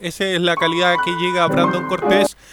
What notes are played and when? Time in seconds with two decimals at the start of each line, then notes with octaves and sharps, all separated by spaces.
0.57 B5 C#6
0.95 B5 F#6
1.47 D#3 G3 C4
1.64 C6 G6
2.02 G#3 D4 F4 F#4 G#4